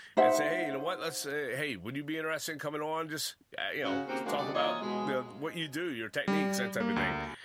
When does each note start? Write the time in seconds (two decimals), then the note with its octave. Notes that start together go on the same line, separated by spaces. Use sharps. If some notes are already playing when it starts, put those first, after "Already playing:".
0.17 D#4 C5 E5 F#5
3.84 C#3 F#4 F5
4.08 D#3 A#3 C4 F#4 G4 C5
4.25 F#3 G#3 A#3 D4 F#4
4.38 D2 C3 G3 D5 D#5 F#5
4.54 E3 A#3 F4 C#5 D#5
4.81 B2 G#3
6.28 G3
6.80 A#3
6.96 D2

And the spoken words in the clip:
and say, hey, you know what? Let's uh, hey, would you be interested in coming on? Just uh, you know, talk about the, what you do, your techniques, that type of thing.